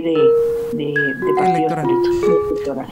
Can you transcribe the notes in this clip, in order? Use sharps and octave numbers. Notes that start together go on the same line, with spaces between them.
A#4
G#6
F#4
F#5
F4
G#4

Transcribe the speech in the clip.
de, de, partidos políticos.